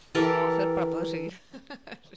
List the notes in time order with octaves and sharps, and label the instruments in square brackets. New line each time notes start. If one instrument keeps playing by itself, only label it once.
[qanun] E3 G4 A4 A#4